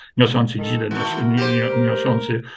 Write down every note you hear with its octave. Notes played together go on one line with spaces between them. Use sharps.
D#3 A4
D#3 A3 E4 F#4 A#4
G4 C5
A#4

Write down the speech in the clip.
niosący dzidę, niosący